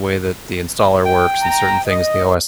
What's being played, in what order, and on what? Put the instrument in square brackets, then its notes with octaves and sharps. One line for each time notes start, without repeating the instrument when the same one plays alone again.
[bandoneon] G5
[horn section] A#5
D#5